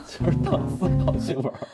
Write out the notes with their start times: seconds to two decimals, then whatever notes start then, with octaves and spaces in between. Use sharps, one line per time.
0.20 D2 B2 F3
0.52 D#2 A#2 C#3 B3
0.85 G1 C#2 C4
1.14 A2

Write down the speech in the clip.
就是当思考去玩。